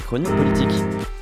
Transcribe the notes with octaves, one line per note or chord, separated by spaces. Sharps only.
F2 G#2 C3 D#3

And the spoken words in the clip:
chronique politique.